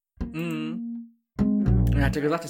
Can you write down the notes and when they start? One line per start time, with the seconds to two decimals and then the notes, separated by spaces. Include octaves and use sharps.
0.21 A#3
1.39 G#3 C4
1.66 A#1 F#3